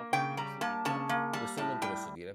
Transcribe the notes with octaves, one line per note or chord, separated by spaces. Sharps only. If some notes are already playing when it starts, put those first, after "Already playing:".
Already playing: A#3
C#3 G5
G3 A#5
A#3 A5
C#3 A5
A#3
G3 A5
A2 A5
G3 G5